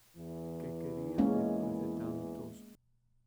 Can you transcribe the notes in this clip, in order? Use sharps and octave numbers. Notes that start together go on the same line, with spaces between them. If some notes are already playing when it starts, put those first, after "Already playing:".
E2 E3
G#3 A#3 C#4